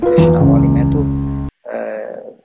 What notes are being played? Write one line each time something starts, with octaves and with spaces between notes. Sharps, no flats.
F4 B4
E2
C#2